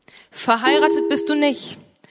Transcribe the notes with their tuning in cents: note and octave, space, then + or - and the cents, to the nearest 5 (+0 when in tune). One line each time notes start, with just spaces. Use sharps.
E4 +25 G#4 -35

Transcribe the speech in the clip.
Verheiratet bist du nicht.